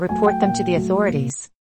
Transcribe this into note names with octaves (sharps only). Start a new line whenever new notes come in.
F#3 A3 G#5
G5
A#2 G5
F#3 A3
A#2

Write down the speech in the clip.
report them to the authorities.